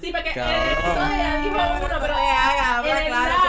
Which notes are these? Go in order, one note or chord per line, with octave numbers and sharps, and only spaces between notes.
C#5
D4
A#5 B5